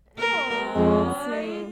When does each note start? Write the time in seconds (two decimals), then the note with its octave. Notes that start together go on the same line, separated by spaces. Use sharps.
0.19 A#4
0.75 F2 G#3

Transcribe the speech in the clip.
¡Ay, Sí.